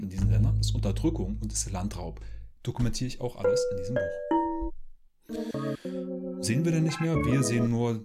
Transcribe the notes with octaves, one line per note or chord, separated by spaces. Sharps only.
D1 G#1
B4
D5
E4
A3 A#3 D#4
C#3 A3 D#4 C#5 D#5
F#3 C4
G5 G#5 C6 E6
D2 D3 A3 D4 C#5 C#6
G#3 B3 E4 D#5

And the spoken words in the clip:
in diesen Ländern, ist Unterdrückung und ist Landraub. Dokumentiere ich auch alles in diesem Buch. Sehen wir denn nicht mehr? Wir sehen nur,